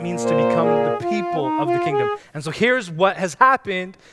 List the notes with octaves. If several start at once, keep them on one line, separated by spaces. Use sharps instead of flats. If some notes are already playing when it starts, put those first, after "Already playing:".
Already playing: A#2 A#3
C5
G#4
F4
C4
D#4
F4
G#4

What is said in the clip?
means to become the people of the kingdom. And so here's what has happened